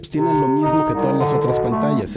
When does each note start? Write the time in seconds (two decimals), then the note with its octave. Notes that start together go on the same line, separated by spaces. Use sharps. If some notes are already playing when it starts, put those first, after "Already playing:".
0.13 C3
0.62 D#4
0.94 C2
1.20 D3
1.44 B2
1.70 A3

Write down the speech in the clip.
Pues tiene lo mismo que todas las otras pantallas.